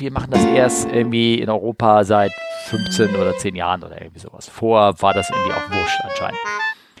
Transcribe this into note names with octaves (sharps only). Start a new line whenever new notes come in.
A3 A#3 C#4 F4 F#4 A4
E5
F#3 G6
B4 C5
F5
C5
D4
G#4
G5
C#5
A#4
G#3
A5